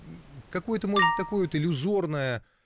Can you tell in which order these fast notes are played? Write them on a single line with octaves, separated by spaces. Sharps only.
D6 A#6 A#5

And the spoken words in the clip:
какое-то, может быть, такое вот иллюзорное,